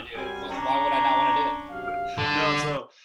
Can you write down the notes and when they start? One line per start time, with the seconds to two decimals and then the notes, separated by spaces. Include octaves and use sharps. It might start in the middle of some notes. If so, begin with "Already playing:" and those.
0.15 F#2 G3 C4 G#5
0.50 C#4 D4 A#5
1.70 F#2 C3 F5
2.18 D3 G3 D4